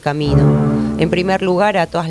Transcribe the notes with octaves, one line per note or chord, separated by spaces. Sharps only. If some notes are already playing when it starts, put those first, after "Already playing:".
D2 C3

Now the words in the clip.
camino. En primer lugar, a todas